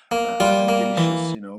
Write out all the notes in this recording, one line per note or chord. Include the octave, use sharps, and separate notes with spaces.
A#3
G3 F4
A#3
E3